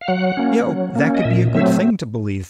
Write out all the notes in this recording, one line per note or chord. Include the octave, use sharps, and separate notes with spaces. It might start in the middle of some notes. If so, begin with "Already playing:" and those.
F5
F#3 F#5
A#3 C#4
F#3
A#3 C#4
D#5
A#2 E5
F#3 A3 C4 E5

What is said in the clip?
you know, that could be a good thing to believe.